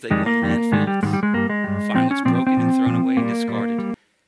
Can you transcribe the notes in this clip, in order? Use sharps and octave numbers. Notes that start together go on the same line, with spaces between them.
F2 D#3 G3 G#3
A#3
F2 D#3 G3
G#2 D#3 G3 G#3
G3
G#2 D#3 G3 G#3
G3
G#3
G2 G3 A#3
G#3
G2 G3
A#2 F3 C4
C#4
A#2 F3 C4
C4
C4
A#2 F3
A#2 F3
A#2 G3 A#3
A#2 G3
G3